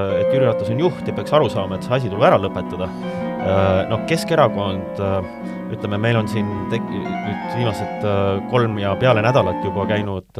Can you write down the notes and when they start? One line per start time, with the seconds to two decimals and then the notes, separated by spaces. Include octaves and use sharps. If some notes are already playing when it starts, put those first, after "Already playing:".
0.09 F3 C5
0.27 A#3 D4
0.45 F3
0.63 A#3 D4
0.82 C3 C#5
1.01 D#3 G3 B3
1.19 C3
1.37 D#3 G3 B3
1.55 F#3 D#5
1.74 B3 D4 E5
1.91 F#3 G#5
2.10 B3 D4
2.28 A#2
2.47 F#3 B3
2.65 A#2
2.84 F#3 B3
3.02 F3 G5
3.20 A#3 D#4
3.38 F3 F#5
3.57 A#3 D#4 F5
3.75 F3 E5
3.94 G#3 C#4 E4
4.11 F3
4.30 G#3 C#4 E4
4.49 F3 D5
4.67 A#3 C#4 E4
4.85 F3
5.04 A#3 C#4 E4
5.22 A#2 C#5
5.40 F#3 B3 D#4
5.59 A#2
5.77 F#3 B3 D#4
5.96 B2
6.13 G#3 B3 E4
6.32 B2 D#5
6.51 G#3 B3 E4
6.69 F#3
6.87 A#3 D#4
7.05 F#3 F5
7.14 F#5
7.23 A#3 D#4 G5
7.33 G#5
7.42 F3 A5
7.51 G#5
7.60 A#3 C#4 F#5
7.70 F5
7.78 F3 F#5
7.96 A#3 C#4
8.15 B2
8.34 G#3 C#4 E4
8.52 B2
8.70 G#3 C#4 E4
8.88 F3 G5
9.07 A#3 D4 G#5
9.25 F3 A5
9.43 A#3 D4
9.61 F#3
9.80 A3 C4 D#4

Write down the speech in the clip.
et Jüri Ratas on juht ja peaks aru saama, et see asi tuleb ära lõpetada. Noh, Keskerakond, ütleme, meil on siin tek-, nüüd viimased kolm ja peale nädalat juba käinud